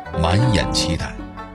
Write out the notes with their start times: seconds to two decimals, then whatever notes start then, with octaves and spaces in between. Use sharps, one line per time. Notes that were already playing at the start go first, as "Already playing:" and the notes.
0.13 G3 C4
0.32 D#3
0.39 D4
0.50 D#2
0.62 C4
0.69 D#2